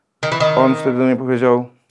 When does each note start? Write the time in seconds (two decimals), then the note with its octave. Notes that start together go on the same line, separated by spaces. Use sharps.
0.23 D#3
0.32 E3
0.40 D#3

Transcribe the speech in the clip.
On wtedy do mnie powiedział,